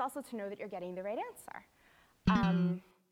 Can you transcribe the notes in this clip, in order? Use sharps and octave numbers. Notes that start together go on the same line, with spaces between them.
F#3
A#3
F3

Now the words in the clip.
also to know that you're getting the right answer. Um,